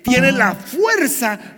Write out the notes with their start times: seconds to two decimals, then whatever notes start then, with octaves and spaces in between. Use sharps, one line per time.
0.08 B3
0.16 F3
0.25 G3